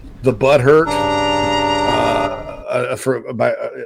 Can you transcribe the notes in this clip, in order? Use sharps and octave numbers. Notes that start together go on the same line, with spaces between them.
G2 C#3 D4 A#5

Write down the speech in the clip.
the butt hurt uh, uh, for by uh,